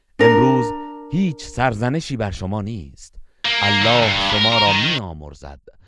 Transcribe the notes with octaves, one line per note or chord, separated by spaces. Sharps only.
D4 A#4
A#3
D3 D#4
G2
A#4 B4
A#4
D#3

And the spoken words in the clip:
امروز هیچ سرزنشی بر شما نیست. الله شما را می آمرزد